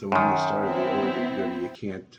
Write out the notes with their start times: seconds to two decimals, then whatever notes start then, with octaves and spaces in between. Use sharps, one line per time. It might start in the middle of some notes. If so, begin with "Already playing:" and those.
0.12 F#2 D#3
0.62 B3 C4 E4